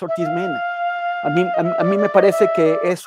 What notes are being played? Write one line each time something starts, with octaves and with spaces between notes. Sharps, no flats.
E5
E5
F5
D#5
E5
D5
D5
D#5
E5
D5